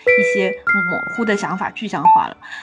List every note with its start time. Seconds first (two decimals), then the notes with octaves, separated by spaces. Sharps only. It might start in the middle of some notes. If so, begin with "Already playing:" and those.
0.07 B4 B6 D7
0.67 F6 C7
2.05 A5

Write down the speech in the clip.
一些模糊的想法具象化了。